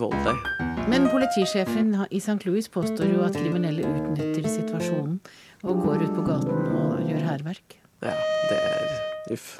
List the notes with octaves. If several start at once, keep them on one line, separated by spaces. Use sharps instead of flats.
C#2
D6
G6
E2
A#1
F3
D#5
F5
D#5
A#2
A3
G3
D3
D4
D#2
D#3
A3
F3
F#3 D4 F4 G4 G#4
G3 G#3 D4 A4
C3 D#3 C4 D4
B4 C5
A#3 E4 F4
D#5